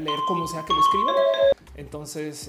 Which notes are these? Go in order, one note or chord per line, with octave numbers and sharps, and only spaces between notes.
C6
C#6
C6
C#5
E5
C#5